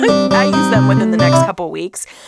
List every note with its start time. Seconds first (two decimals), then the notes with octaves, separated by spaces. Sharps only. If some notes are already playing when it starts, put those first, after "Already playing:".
Already playing: C4
0.08 G3 D4
0.31 G3 D4
0.52 C4 D#4
0.75 C3
0.97 A3
1.19 C3 D4
1.33 E4